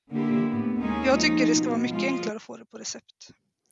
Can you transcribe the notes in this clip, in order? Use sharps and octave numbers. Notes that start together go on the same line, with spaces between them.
D3 A#3 E4 G4
A2 B3
D#2 G#3 C#4 D#4 G#4
F3 D#4
B2
F3 G#3 F4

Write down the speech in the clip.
Mm. Jag tycker det ska vara mycket enklare att få det på recept.